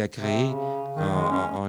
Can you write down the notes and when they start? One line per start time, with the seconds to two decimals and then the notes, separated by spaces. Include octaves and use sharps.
0.19 C3
0.44 C#3
0.96 D#3
1.14 G#3
1.30 C#4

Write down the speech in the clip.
a créé en, en